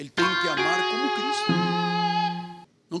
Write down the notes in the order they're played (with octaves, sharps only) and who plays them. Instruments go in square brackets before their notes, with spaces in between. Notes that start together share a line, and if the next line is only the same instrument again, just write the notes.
[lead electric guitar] F4 [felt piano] C#6 G6
[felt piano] F#4 D7 [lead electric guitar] G#4
[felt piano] F3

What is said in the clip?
ele tem que amar como Cristo amar. Não